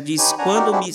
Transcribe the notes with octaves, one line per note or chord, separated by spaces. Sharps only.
D#4 G4 B4 C#5 G#5
C#4 D4 C#5 F#5 G#5 A#5
D#4 F#4 G4 A#4 D5
G#3 C4 D4 E4 F#4 G4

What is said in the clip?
diz: quando me